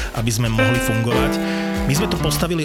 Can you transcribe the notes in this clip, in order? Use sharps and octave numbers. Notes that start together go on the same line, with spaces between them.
C4
E3 G3 E4 A4 D5
F2 A2
D2 D3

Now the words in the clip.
aby sme mohli fungovať. My sme to postavili